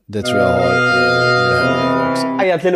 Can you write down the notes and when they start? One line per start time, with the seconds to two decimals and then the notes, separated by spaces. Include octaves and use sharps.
0.22 B2 D#5 F5
0.56 D#5 F5
0.91 B2
1.59 C3 E3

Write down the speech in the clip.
det tror jag har eh, med det här att göra också. Egentligen